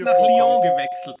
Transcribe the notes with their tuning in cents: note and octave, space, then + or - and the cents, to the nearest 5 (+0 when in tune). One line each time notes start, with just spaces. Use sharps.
C5 +35 F#5 -45